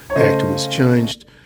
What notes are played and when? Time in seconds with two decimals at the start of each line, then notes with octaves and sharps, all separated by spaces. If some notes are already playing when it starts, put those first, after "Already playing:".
0.10 C#5
0.16 C#3 A3 C5 D#5